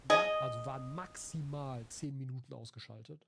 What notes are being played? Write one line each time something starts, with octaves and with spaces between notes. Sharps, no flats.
G#4 D#5